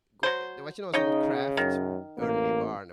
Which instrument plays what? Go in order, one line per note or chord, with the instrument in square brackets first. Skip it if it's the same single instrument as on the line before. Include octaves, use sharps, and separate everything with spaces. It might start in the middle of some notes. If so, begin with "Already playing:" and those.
[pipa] F#3 C5
[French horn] C#3 [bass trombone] D#4 [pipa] C#5 D#5 G5
[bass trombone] F#2 [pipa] D#3
[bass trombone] A1 [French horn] A#3